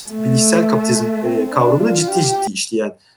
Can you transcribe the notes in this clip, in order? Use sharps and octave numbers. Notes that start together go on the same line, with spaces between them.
A3
C4
D4
F4
G4